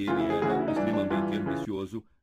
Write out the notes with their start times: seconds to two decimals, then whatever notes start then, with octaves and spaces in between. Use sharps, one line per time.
0.07 D2 C#3 E3 F4
0.19 E4
0.30 G#4
0.42 D2 C#3 E3 G#4
0.50 F#4
0.59 E4
0.68 D#4
0.76 G2 E3 D4
0.93 D4
1.10 G2 E3 F4
1.46 C#3 E3